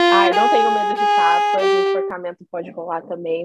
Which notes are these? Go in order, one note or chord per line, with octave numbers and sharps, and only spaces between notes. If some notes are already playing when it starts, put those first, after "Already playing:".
Already playing: F4
G#4
G#4
G4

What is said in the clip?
Ai, não tenho medo de tapas, o enforcamento pode rolar também.